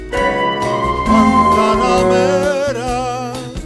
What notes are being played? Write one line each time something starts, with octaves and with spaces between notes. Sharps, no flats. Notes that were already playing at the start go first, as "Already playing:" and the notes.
C#2 B4 C#5 F#5 B5
C6
A3 A#3 C4
D#2
F#3